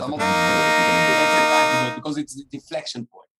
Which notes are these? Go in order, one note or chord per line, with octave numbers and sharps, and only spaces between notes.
A#3 D#4